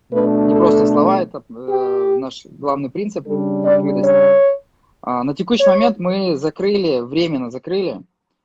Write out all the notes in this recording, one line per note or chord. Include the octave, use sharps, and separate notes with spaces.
B2 A3 D4 B4
A4
G4
C#3 G3 D4 A4
D5
C#5
C#5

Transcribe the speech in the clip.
не просто слова, это э, наш главный принцип– открытость. А, на текущий момент мы закрыли, временно закрыли